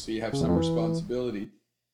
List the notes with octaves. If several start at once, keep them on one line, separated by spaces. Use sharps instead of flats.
C#3
E2
F2
E3